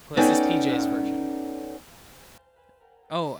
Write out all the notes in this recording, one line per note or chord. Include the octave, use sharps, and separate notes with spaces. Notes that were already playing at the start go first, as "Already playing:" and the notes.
B3 C#4 D#4 A4 D5 G5